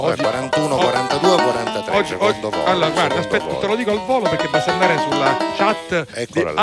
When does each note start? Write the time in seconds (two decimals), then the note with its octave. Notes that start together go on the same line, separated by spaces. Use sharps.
0.19 D#5
0.23 G3 C5 E5
0.53 G3 B4 D#5
0.81 G3 A4 C5
0.96 G4 B4
1.10 G3 F#4 A4
1.24 E4 G4
1.38 A3 D#4 F#4
1.67 A3
1.96 D#3
2.24 D#3
2.53 G3 E4
2.67 D#4
2.82 B3 E4
2.97 A4 C5
3.10 D#4 C5 E5
3.40 D#3
3.68 F#3
3.96 F#3
4.25 D#4 C5 E5
4.39 B4 D#5
4.54 C4 D#5 F#5
4.69 F#4 A4
4.82 G3 D#4 F#4
4.98 D#4
5.12 G3 E4
5.26 D#4 F#4
5.40 D#4 E4
5.59 E4
5.69 E3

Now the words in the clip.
Vabbè, oggi- 41, o- 42, 43 oggi- secondo oggi- voi. Allora, guarda, aspetta, voi. te lo dico al volo perché basta andare sulla chat. Eccola di- là.